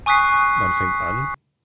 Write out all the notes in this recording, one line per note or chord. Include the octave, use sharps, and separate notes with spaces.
G#5 C#6 D#6 F#6 B6 C7